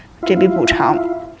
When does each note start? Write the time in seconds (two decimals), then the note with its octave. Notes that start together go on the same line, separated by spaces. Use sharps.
0.23 E4 F4